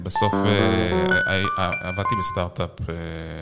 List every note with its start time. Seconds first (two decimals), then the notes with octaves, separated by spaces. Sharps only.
0.15 A5
0.33 G2
0.59 A2
0.92 F#3
1.11 F#6
1.44 D6
1.72 D7
2.05 C6